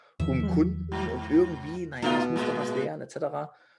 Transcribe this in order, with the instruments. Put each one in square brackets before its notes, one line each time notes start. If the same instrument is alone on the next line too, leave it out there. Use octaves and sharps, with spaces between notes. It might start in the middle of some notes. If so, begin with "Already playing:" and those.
[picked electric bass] E2 D#3 F3 [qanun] E5
[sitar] G#2
[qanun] B2 [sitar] A3 D#4 F4
[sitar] A2 G#3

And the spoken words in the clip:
um mhm. Kunden und irgendwie, naja, es muss doch was werden, etc.